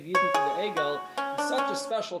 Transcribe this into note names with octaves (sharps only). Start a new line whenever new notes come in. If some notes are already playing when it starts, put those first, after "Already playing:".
C#5
G#4
F#4
C#4
D4
C#4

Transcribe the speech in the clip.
Yidden for the Egel in such a special